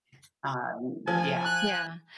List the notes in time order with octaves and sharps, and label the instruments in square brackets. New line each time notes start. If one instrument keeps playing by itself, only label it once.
[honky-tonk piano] F3 [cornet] G#5
[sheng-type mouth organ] F#6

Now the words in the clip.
um, yeah. Yeah.